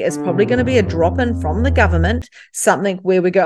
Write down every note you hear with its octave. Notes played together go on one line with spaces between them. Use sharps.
D3
C3
A#2
F2
G2
F2
E2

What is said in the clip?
It's probably going to be a drop in from the government, something where we go,